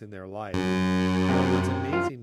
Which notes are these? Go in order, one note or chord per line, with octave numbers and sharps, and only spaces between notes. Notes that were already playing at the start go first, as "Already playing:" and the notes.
F#2
C3 F#3
F4